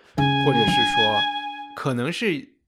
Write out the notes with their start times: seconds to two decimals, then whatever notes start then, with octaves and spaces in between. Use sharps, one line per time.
0.18 C#3 G#5
0.68 D4